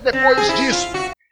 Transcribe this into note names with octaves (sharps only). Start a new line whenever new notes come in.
C4
G#4
E4
F4
F#4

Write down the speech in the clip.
depois disto.